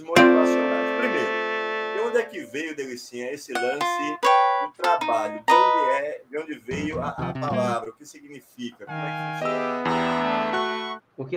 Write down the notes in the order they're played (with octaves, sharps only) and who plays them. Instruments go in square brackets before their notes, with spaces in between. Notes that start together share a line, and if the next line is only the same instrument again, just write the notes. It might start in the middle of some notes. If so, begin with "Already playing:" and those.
[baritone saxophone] A3 [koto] C4 [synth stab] F4 [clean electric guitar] C5 D5
[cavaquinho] F#5
F4
B4 C#5 G5
A4
D#4
B4 D#5 A#5
[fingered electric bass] A1 F#2
D#1 A#1 E2
D#2 C3 E3 F3
C3
A#2 G3 A3 A#3
[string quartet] D#3 [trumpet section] F5 G5 G#5
[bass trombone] B3 [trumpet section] G4 [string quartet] G#4 E5 [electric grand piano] D#5 E6
[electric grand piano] E2 [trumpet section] D4 E5 [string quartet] G4 A#5
[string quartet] A3
[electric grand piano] F#4 F#6 [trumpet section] E5 B5 C#6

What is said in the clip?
motivacionais. Primeiro, de onde é que veio, Delicinha, esse lance do trabalho? De onde é, de onde veio a, a palavra? O que significa? Como é que funciona? Porque,